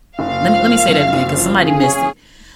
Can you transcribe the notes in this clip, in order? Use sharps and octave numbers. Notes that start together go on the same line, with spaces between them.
F#1 F5
F3
A#3
F#2
F#1
F3
C#3 G#4
C#4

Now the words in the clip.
Let me let me say that again because somebody missed it